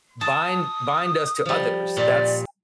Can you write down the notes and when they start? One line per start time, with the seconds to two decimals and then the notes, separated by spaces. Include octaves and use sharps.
0.21 A5 D#6
1.45 F3 G3
1.97 A#2 D5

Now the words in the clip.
bind bind us to others. That's